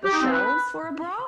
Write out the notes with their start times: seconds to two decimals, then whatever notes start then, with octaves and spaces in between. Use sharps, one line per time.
0.04 G4
0.12 D#4
0.21 C4
0.29 B4